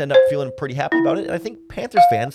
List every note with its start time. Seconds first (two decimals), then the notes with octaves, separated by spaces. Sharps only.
0.14 C5
0.92 E4
1.97 F5